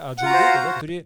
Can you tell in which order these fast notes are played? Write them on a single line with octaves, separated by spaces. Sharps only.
F#5 F4 A#5 F#4 C5